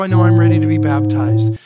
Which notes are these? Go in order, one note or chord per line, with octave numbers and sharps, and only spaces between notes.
A2
G#2
A2